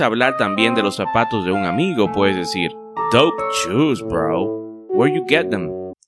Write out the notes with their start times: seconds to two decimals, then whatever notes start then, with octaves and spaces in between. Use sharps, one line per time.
0.22 D#5
0.57 C4
1.05 A5
1.52 F5
2.05 A3 G#5
2.97 A4 A#5 D6
3.38 C#5 E6
3.98 A2
4.89 F#4
5.32 F#2